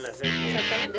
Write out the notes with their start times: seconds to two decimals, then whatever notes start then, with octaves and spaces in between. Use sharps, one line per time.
0.24 E2
0.58 G#3 D4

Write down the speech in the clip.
las. Exactamente.